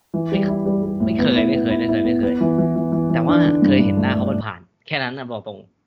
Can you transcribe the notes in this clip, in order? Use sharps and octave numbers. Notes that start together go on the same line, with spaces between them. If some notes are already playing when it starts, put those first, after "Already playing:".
E3
G3
E4
G3
G3
A2
B3
E4
B3
E4
E4
B3
B3
E3
E3
E3
E3
E3
D4
D3
G2
G2
A3
A3